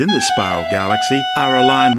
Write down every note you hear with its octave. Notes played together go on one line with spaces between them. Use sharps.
G#5
G5
F#5
F5
E5
E5
F5
F#5